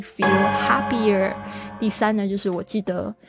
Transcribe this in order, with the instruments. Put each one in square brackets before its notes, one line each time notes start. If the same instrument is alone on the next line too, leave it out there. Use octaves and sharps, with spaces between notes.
[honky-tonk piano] G1 G#2 C#5 G#5 G#6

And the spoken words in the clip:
feel happier. 第三呢，就是我记得